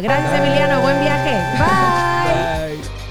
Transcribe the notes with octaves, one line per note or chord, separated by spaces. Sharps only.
C3 C#5 G5 A5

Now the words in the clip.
Gracias, Emiliano. Buen viaje. Bye. Bye.